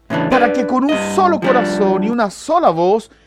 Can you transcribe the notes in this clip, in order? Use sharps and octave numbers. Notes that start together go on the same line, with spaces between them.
A2 C#3 E3 D4
D4 B4 D5
G2 D#5
F3 G3 D4